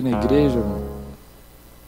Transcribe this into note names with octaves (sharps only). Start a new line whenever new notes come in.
C#2 G#2 G#3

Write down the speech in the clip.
na igreja, irmão.